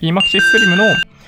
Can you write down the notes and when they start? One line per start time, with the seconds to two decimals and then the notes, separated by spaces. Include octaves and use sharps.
0.20 F7
0.39 G6
0.58 F7
0.77 G6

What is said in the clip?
EMAXIS SLIM の